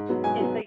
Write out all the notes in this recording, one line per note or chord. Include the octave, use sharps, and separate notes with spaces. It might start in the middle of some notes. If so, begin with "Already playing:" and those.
Already playing: G#2
F#3 B3
G#2 G#5
F#3 B3